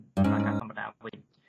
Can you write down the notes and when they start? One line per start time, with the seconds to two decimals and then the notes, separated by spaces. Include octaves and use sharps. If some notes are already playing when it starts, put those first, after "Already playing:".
0.17 G2
0.24 G#2 C#4
0.40 C#4